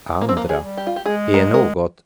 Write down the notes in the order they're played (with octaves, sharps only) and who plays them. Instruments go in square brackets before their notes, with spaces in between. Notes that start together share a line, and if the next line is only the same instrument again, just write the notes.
[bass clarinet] F3 [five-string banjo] A#3
[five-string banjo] C4
A#3
G#4
[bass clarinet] G3
[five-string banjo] G4
F4
G4
[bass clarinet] G#3 [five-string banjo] G#4
[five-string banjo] A#4
A#4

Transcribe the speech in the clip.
andra är något